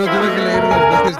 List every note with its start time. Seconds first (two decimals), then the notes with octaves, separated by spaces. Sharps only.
0.06 F3 C4 E4
0.18 B2 A3
0.54 A#4
0.71 A#4 G#5
0.90 A#3 C4 D4